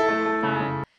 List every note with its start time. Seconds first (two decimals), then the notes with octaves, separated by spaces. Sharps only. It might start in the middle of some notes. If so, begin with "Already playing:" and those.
Already playing: E4 A4
0.09 A3
0.26 A3
0.43 C#3
0.60 C#3